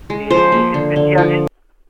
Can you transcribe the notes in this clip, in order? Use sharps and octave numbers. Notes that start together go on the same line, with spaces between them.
G#3
F3 C5
A#3
D3
D3
F3